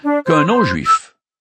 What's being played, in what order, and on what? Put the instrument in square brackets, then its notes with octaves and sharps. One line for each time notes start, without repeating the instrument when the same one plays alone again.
[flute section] D4
C5
C5
E6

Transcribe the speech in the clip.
qu'un non-juif,